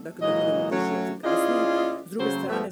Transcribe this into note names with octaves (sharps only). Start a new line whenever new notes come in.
A#2 E3 F#3 G#3 D#5
F#3 A3 C#4
C#4 E4 F4 G#4 D5 D#5
C#3 F#3 C5
F3 A3 B3 E5